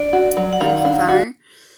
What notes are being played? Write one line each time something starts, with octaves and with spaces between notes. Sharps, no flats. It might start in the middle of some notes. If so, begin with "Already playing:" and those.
Already playing: D4 D5
F#4
F#3
F#5
D#3 F5
D4
F#4